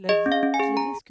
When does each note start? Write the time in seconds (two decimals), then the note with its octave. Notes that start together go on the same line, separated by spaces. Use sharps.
0.09 G#4 D#5
0.26 C#4
0.32 F5
0.43 C#4
0.54 G#5
0.60 G#4
0.77 G#4 A#5